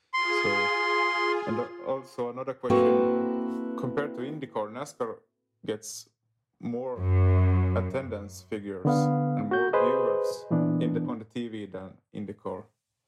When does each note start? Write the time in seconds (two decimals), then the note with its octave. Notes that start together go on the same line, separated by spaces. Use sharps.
0.14 F4 G#4 C6
2.70 A#3 C4 E4 F#4 A4 B4
6.99 F#2
8.85 D3 B3 F5
9.51 F#4 G6
9.73 G#4 B4 C5 D#5
10.51 A#2 E3 B3 D4